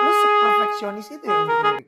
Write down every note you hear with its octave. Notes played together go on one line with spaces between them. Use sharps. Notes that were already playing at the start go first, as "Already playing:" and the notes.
Already playing: G#4
G#4
A#4
G#4